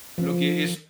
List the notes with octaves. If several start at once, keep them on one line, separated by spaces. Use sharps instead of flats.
F3